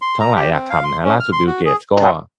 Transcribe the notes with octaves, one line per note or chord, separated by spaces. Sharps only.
C6
A#5
G4
C4
F5
C6
C#4
F6
C6
F#4
G#4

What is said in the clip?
ทั้งหลายอยากทำนะฮะ ล่าสุดบิลเกตก็